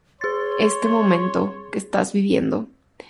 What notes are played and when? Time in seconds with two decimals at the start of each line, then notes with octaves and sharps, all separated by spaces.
0.21 G#4 C#5 C6 A6